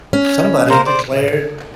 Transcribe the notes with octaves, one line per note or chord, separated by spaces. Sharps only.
C#4
A#3 A#4 C5
C5 D5 D6